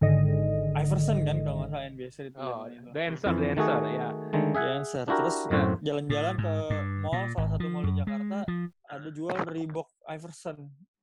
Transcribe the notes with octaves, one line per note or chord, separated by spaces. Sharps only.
G#1 G#2 D3 D#5
F2 E3
D#3 A3 F#4 G#4
D3 D#3 G#3 A3
G#4 E5 F#5 G#5
D4 E4 F#4 G4 A#4
F#2 A2 C4 F#4
A2
G#2
G2
A#2
G#1
F3
F#2
G#3
F3